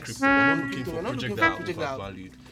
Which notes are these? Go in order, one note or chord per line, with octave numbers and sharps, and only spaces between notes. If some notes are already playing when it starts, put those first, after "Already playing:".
C#4
E4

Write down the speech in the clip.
in crypto. We're not In looking crypto, for projects looking that projects that are- overvalued.